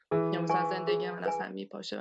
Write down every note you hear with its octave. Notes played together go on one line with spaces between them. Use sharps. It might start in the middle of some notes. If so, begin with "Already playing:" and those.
E3 G#4
B4 G#5 C#6
G#4
B4 G#5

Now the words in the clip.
یا مثلا زندگی من از هم میپاشه.